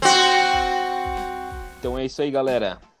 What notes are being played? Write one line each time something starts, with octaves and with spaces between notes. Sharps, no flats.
C4 F#4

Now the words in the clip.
Então é isso aí galera.